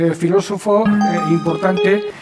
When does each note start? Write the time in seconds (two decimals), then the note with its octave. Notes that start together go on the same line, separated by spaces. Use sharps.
0.85 G#3
1.01 G5
1.17 D#6
1.49 G#4
1.77 G#4